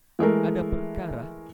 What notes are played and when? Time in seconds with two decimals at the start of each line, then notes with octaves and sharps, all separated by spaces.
0.19 E3 G#3 A3 A#4